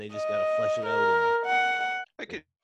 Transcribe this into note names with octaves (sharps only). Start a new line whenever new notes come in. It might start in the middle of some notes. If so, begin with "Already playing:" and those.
D#5
A#4
F#5